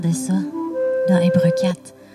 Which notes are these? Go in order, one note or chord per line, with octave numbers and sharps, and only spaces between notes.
C4
D4
E4
C5